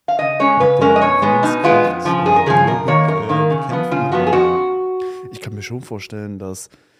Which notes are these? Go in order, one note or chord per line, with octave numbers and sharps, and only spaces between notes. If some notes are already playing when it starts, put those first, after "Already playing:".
F5
C#3 D#5
G#3 C#4 C#5
C#3 B4
G#3 C#4 A#4
D#5
B2 C#5
G#3 B3
B2 D#4
G#3 B3 F4
F2
C#3 F3
F2 G#4
A#4
C#3 F3 G#4
F#2 A#4
D#3 A#3 C#5
F#2 A#4
D#3 A#3
C#3
F3 B3
C#3 F4
F3 B3 F#4
G#4
F2 F#4